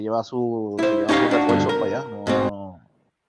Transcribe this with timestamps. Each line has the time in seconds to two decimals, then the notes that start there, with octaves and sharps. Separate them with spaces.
0.79 E4 C5
1.09 C#4 D#4 G4 D#5 F5
1.31 D4 F#4
1.49 G2 B2 D3
1.69 A#4
2.27 G#2 B2 C4